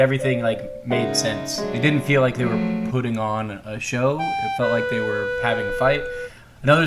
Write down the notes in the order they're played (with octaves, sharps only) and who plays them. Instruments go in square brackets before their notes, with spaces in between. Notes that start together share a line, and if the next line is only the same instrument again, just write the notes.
[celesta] C5 D5
[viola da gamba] C#3 D#4 [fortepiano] G#3 A#3 F#4 [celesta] E5
[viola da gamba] F#3 D4 [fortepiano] G#3
[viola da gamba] F3 F#3 A3
[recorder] G5
B4